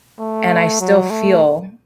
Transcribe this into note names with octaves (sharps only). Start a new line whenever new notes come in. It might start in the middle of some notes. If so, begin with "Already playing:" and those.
A3
F#3
A3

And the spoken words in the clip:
and i still feel